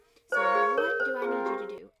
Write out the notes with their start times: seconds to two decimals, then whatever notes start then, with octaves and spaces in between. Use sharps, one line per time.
0.32 F4 A#4 C5 C#5 F5
0.55 G#4
0.78 A#4 C#5
1.00 C5
1.22 C4 F4 G#4 A#4
1.46 G4